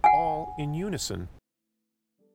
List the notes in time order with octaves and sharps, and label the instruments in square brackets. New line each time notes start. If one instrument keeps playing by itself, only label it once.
[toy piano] F#5 G#5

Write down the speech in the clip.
all in unison.